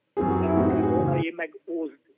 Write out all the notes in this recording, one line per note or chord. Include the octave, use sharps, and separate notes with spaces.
F#2 E3 C4 G#4
F#4
E4
A2 E3 C4 D#4 F#4
F#4
G#4
C#3 E3